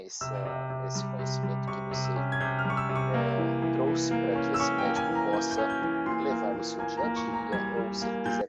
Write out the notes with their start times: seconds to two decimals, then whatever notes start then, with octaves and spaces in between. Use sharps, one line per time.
0.21 C3 E6
0.45 C3
0.70 C3
0.95 G3
1.19 C3
1.43 G3
1.68 C3 C#6
1.91 C3
2.04 E6
2.16 C#4
2.32 G#6
2.40 C3 G6
2.59 F6
2.65 G3
2.70 C#6
2.77 E6
2.89 C3
2.95 C#6
3.14 A#3
3.38 E3
3.62 E3
3.87 E3
4.11 A#3
4.35 C#4
4.54 E6
4.60 C#4 C#6
4.78 G5
4.84 A#3
4.96 G#5
5.08 E3
5.15 A#5
5.33 E3 G6
5.51 G6
5.58 C#4
5.70 G6
5.82 E3
6.06 A#2 C6
6.30 A#3
6.54 A#2
6.79 A#3 G#5
6.97 A#5
7.03 A#3
7.16 C#6
7.28 A#2
7.33 A#5
7.52 G3 G#6
7.77 G3
8.02 A#3
8.25 A#2 G6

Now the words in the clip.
essa, esse conhecimento que você é, trouxe para que esse médico possa levar no seu dia a dia, ou se ele quiser